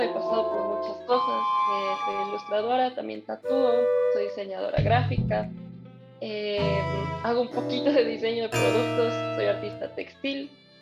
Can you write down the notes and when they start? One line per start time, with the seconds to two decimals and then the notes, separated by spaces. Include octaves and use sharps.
0.01 F3 E4 F#4 G#5
0.26 A3 E5 C6
0.51 D#4 C5
1.14 G#5 C6 D6
3.45 B4 D5
4.78 G#2 D3
5.18 B2 F3 G#3 B3
6.58 F2 C#3 E3 E4
7.52 E2 B2 E3 D4
8.53 A#2 D#4 E5 D6